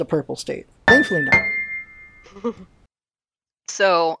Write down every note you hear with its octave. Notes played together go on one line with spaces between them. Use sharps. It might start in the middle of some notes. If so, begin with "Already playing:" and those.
A6
C7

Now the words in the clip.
a purple state. Thankfully not. so